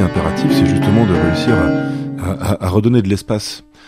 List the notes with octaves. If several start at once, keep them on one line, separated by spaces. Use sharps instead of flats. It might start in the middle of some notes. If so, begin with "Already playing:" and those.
Already playing: B2 D3 D4
G3
C4
C#3 E3 C#4
F#2 B3
D#3 A#3
B3
D#3
C#3 C#4